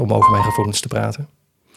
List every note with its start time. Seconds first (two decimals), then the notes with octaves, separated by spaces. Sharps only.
0.22 C6
0.39 A#5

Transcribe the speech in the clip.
om over mijn gevoelens te praten.